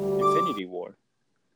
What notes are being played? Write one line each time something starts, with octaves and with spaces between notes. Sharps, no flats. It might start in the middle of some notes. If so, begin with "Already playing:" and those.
Already playing: D2 D3 G3
D6